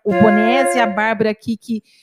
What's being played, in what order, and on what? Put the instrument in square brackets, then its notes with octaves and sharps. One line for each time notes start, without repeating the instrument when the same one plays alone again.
[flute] F4 [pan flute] C#5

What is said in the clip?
O Bonés e a Bárbara aqui, que